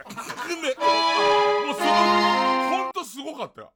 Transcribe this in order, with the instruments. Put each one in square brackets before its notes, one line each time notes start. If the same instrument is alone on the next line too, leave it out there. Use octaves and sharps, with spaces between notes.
[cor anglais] E4 [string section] D5 G#5 B5
[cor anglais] G#4
[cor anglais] G#3 [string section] F4 A#5 C6
[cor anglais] C4